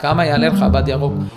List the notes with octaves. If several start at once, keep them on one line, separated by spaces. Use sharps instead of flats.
B2
A#3
G3
E2
D3
G2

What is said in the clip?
כמה יעלה לך בד ירוק